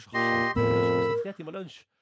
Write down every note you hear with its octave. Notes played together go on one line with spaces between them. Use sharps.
A#2 G4 D#5 C6
F2 A2 B3 A#4 B5 E6